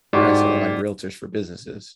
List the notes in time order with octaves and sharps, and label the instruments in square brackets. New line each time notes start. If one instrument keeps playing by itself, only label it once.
[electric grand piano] G#2 [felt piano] E4 F#4 G4 [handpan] D5